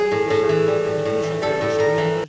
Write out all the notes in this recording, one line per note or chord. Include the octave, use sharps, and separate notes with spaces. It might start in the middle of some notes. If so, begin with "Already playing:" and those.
Already playing: G#4
A2
A2
E3
G3
A2
A2
E3
G3 A4
A2
A2 A#4
E3